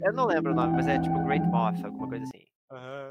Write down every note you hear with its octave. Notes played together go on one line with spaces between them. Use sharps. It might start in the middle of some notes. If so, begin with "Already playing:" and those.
Already playing: E3
G#3
E3
E3 F#5
G5
C4 F#5
G5
E3 F#5
G5
G#3 F#5
F3 G5
F#5
G#3
C4
C3 A5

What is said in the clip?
Eu não lembro o nome, mas é tipo Great Moth, alguma coisa assim.